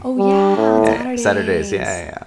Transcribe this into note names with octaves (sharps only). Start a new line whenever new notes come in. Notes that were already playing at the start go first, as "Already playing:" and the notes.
G3
A2